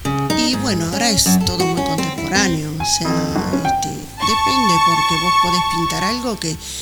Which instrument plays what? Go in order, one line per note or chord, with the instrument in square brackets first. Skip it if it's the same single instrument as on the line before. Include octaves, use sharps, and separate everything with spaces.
[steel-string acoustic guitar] C#3
D#4
G#2
C#4
F#2
A4
F#4
C#4
C4
E4
C4
[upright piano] G#5
F2
F#1
C#4
G5
[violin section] A5 C#6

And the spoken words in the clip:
Y bueno, ahora es todo muy contemporáneo, o sea, este, depende porque vos podés pintar algo que